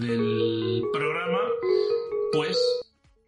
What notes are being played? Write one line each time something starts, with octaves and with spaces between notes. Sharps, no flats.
A#4
G#4
A#4
F#4
G#4
A#4
B4
A#4
F#4
G#4
A#4
G#4
A#4
B4